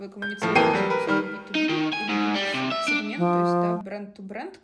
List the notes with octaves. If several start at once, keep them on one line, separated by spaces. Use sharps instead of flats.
G6
A2 F3
F2 E3 A#3 G5 C7 D#7
F#3 G3
A#4 B4
D#3 G3 F6
D#4
D#3
G#5
G#2
G3
C3
E5
D4
F3